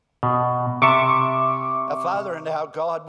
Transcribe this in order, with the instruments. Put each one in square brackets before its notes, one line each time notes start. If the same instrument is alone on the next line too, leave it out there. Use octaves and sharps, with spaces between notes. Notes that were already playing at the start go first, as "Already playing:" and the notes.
[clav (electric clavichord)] B2
[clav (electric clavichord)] C3 A5 [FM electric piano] E5 C#6 D6